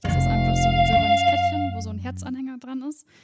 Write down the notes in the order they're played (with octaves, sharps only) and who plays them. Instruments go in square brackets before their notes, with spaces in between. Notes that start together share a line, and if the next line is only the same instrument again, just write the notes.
[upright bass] F1 [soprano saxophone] F5
[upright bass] F#2